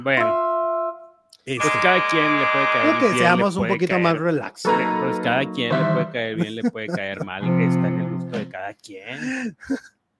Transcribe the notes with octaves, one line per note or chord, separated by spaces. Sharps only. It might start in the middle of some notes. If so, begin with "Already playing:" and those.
F4 E5
A#2 G#3 D6
F#3 A#3 D#4 A4 B4 A#5
D#3 E3 G3 C5 E5
C3 F3